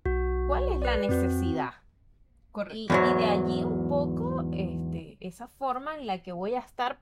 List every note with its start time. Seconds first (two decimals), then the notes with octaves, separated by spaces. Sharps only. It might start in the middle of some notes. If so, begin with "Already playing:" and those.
0.06 B1 F#4
0.82 B4 D5
1.09 F2 C4 F#4
2.90 E2 G#2 F#3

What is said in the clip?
cuál es la necesidad. Y, y, de allí un poco este, esa forma en la que voy a estar